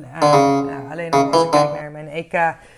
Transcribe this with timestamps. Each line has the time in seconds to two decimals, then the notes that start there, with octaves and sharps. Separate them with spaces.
0.22 D3
0.33 C#3
1.13 C#3
1.33 E3
1.53 D3